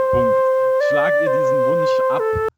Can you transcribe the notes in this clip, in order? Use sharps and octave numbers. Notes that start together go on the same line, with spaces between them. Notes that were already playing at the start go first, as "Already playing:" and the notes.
Already playing: C5
D5
C5
A4